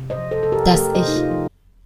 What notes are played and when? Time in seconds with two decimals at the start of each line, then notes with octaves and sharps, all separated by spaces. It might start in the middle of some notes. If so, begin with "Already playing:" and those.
Already playing: C3
0.10 C5 D#5
0.18 F3
0.31 A4 C5
0.43 C3 A4
0.52 G4 A#4
0.74 A3 G4 A#4
0.95 C5 D#5
1.03 C3
1.08 D#4
1.16 F4
1.31 F3